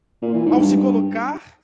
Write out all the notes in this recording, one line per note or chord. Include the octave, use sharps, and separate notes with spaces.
A#2
E3
G#2
G2
G2